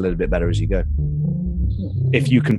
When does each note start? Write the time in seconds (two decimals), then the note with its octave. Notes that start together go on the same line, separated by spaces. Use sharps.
0.10 D1
0.26 G#1
0.45 G#2
0.65 G1
0.84 D2
0.98 D3
1.24 F3
1.46 C2
1.63 G2
1.77 G2
1.96 C3
2.19 D3